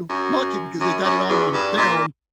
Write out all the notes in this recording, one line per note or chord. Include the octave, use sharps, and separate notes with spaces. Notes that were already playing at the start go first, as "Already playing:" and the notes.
F#2
F#2
F#2
E2
G2
A#2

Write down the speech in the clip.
lucky because they got it all on film